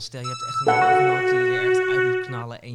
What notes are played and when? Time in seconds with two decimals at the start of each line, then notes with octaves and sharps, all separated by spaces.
0.24 E6
0.67 A4 F#5
0.81 F#4